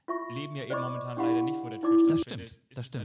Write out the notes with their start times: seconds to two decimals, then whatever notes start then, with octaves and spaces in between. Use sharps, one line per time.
0.08 F4 E5 C#6
0.70 C5 D5 D#5 B5 C#6 D6
1.17 D4 E4 G4 F5 F#5 B5
1.83 D#4 E4 D5 D6